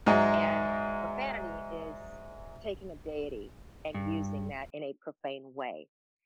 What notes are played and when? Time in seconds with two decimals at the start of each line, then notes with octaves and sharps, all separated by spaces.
0.06 G#2 F#3 G#3 D5 E5
3.94 G2